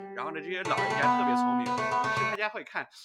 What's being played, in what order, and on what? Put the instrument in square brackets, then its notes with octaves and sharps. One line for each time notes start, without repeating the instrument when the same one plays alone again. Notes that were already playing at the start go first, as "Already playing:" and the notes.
Already playing: [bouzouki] G3
A3
G3
A3
B3
B3
A3
B3
A3
A3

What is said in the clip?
然后呢，这些老人家特别聪明，你去他家会看，